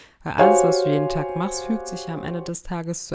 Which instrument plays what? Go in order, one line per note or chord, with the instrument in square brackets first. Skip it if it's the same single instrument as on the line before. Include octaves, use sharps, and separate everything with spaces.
[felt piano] F#4 G4 C5 C#5 F5 G#5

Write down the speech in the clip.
weil alles, was du jeden Tag machst, fügt sich ja am Ende des Tages zu